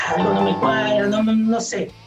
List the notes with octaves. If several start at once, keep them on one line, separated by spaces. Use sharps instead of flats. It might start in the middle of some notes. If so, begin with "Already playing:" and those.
G5
G2 E3 A5
G5
A5
C3 E3 C6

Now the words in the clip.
algo no me cuadra, no, no sé.